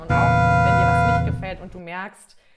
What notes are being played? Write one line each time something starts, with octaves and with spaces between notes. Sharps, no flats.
E2 A#2 C#3 B4 F5